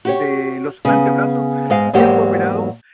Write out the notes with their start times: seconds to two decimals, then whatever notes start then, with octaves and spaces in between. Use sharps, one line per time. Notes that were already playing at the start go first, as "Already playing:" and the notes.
0.05 F#4 G4 C#5
0.85 C#3 B3
1.70 G#2 G#3 D#5 F5
1.93 E2 G#2 F#3 A#3 G4 F#5